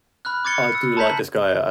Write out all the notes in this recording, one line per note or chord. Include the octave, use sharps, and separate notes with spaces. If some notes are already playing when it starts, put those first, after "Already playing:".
B5 F6 F#6
D6 G#6 A6 C#7 G7
E6
A5 A#5 G6 B6 F#7